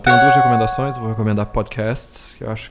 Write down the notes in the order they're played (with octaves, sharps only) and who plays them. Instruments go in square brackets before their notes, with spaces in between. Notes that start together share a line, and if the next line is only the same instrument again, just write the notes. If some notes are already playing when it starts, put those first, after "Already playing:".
[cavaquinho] C#5 F#5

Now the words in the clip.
tenho duas recomendações. vou recomendar podcasts, que eu acho